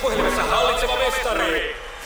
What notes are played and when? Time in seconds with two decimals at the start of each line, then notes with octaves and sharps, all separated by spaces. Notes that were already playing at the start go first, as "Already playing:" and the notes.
0.15 D#3 B3 D#4 C#5
0.46 A4 E5 F5
0.85 D#5 A5
1.26 E4 E5